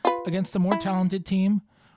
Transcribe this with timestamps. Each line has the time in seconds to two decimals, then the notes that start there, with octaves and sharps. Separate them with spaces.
0.05 F4 B4
0.71 E4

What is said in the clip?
against a more talented team